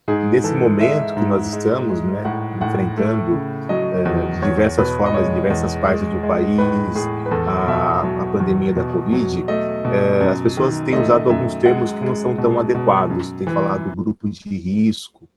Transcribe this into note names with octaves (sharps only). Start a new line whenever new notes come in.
G#2 G#4
E3 A4
G#3 E5
G#2
G#3
G#3
A2 F#5
A2 F#5
A3
C#3
F#3 D#5
E2
E2 C#5
B2 B4
D#5
G#3 C#5
E2
G#3
G#3
A2 B4
A2 G#4
B4
E2 A4
B2 E5
F#3
E2
B2
F#3
A3 D#5
B2
F#2
D#3
A3 D#5
F#2 E5
G#3 F#5
G#3
B2
B2
F#2
E3